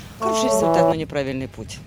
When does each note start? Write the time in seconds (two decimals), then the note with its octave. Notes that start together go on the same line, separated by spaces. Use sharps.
0.21 A3 C#6
0.48 C#5
0.62 E3
0.76 C#5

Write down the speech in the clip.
Хороший результат, но неправильный путь.